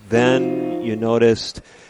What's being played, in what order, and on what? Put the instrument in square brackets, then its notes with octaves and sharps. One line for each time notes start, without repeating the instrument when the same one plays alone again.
[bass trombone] F3 [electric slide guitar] D#4 F4 [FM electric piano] F#4